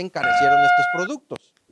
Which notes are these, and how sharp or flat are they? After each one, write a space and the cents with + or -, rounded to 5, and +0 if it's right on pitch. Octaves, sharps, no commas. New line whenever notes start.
F5 +35